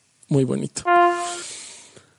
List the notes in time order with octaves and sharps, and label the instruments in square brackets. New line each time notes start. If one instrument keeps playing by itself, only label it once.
[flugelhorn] F4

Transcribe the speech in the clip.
muy bonito.